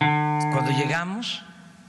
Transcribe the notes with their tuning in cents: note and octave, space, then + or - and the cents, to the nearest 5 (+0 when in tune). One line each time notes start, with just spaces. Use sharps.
D3 +35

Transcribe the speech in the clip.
cuando llegamos,